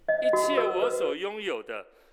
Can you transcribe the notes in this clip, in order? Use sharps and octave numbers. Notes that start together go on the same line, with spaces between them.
D#5
F#4
A#4
B4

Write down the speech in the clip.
一切我所拥有的，